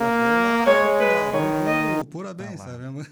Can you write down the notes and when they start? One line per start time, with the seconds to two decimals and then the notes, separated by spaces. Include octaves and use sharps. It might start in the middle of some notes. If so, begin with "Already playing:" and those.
Already playing: A#3
0.67 G#3 C#5
1.00 B4
1.33 D#3 C#5
1.66 D#5